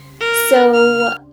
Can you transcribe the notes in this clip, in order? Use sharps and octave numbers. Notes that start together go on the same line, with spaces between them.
A#4
F6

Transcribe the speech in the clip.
So